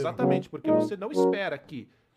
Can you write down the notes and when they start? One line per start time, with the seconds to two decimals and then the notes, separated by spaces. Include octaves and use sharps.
0.18 C#3 F#3 B3
0.65 A#2 G#3 D#4
1.14 F#3 C#4 F#4 A#4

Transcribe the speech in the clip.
Exatamente, porque você não espera que